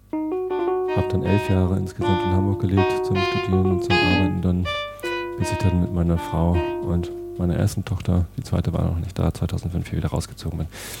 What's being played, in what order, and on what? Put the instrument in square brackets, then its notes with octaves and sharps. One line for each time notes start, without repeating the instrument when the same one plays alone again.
[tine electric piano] D#4
F#4
[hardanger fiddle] D4 [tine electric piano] F#4
[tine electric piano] F4
F#4
[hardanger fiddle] D#4
D#4
[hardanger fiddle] D4 [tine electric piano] F4
[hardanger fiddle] D#4 [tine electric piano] F#4
[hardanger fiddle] F4
[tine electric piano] F#4
F#4
F4
[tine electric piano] F4 [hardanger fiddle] G#4
[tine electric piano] D4
B3
D4
[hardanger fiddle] D5
[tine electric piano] F4 [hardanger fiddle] B4
[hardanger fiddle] D#4
D4
[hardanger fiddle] D#4 [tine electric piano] F4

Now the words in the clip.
habe dann elf Jahre insgesamt in Hamburg gelebt zum Studieren und zum Arbeiten dann, bis ich dann mit meiner Frau und meiner ersten Tochter, die zweite war noch nicht da, 2005 hier wieder rausgezogen bin.